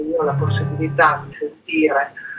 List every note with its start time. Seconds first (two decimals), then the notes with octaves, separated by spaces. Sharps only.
0.21 F3
0.30 C#3
0.38 G#2
0.47 G3
0.56 C#3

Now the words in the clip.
io ho la possibilità di sentire